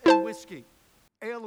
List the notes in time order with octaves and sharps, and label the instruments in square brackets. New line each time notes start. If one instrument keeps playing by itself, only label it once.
[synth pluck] E4 C5 A5